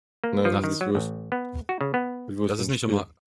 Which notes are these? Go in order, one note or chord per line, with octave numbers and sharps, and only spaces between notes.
A#3
F3
D#3
F#3
A1
B3
F#4
C#3
B3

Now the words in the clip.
Nein, nachts. wie viel ist das ist nicht um,